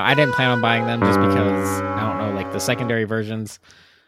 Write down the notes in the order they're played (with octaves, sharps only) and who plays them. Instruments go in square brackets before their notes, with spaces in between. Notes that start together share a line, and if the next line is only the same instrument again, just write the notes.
[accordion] B4
C4 G#4
[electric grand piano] G2 [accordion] C#4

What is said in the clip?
I didn't plan on buying them just because I don't know, like the secondary versions